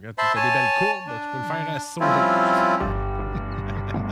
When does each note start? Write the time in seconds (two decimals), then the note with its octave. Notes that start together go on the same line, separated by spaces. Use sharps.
0.18 C5 E5 A5 B5 C6
0.36 C#5 G#5 A5
1.07 D4
2.00 F3 G3 C4 C#4 E4 F4